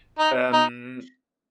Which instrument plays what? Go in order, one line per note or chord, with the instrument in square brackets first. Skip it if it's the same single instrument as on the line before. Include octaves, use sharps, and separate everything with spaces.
[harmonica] D#4
D#4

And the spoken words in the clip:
Ähm,